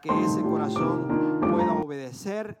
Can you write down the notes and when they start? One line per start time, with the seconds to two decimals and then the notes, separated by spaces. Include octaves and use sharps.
0.09 G2 D#3 A3 C4 C6
0.43 A2 G3 D4 F4
0.76 C3 D#3 A#3 D6
1.09 D#3 A#3 D4 F4
1.42 G2 F3 A3 D4 F4 D6
1.59 A#5